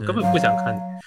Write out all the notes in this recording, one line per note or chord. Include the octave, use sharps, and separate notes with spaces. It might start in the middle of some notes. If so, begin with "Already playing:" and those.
F#3 F5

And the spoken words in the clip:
根本不想看你，